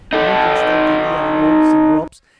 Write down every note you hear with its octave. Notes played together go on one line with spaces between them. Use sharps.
D#4 A4